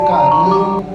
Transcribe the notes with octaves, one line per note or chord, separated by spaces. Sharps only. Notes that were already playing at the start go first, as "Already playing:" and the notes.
Already playing: D5 A5
A#5
D5
A#5
C#6
G4
D6